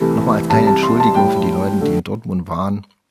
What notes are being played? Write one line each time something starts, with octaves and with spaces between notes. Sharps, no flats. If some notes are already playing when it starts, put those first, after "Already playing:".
Already playing: C2 C3 E3 A3 A5
C2 C3 G3 A5
A5
C6
A5
A2 G3 G5
D3 A3